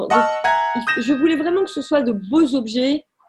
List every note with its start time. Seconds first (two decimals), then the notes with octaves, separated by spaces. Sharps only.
0.10 D#5 F#5 A5 C#6 E6 F6
0.44 E5 F#5 G#5 A#5 G#6
0.87 D#6 G6 A#6 E7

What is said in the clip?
Donc, il- je voulais vraiment que ce soit de beaux objets,